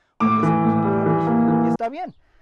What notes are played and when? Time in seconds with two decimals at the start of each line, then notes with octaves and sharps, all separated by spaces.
0.20 A2 D6
0.43 E3
0.64 A2
0.84 G3
1.06 E3
1.27 A#3
1.48 E3